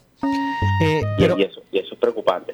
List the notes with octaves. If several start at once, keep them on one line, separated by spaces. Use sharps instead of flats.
C#4 A#5
G2
G#2 D#5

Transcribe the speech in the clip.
Eh, pero... y, eso, y eso es preocupante.